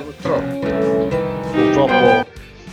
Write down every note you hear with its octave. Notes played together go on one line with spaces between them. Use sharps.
F1 D#2 B2 C#4
C2 F2 D3 E3 A3
D#3 E3 B4
C3 D#4 G4
F#3 G3 B3 C5 G5